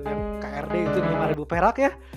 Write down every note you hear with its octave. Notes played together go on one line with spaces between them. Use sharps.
G#3 G#4
G#3 G#4
D3 D4
E3 E4
G#3 G#4